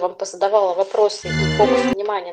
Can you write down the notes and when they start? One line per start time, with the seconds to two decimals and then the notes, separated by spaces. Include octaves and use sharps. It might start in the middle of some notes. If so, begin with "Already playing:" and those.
1.20 D#2 F#6 A6 C7
1.55 B3 C4 G4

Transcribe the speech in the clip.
вам позадавала вопросы и фокус внимания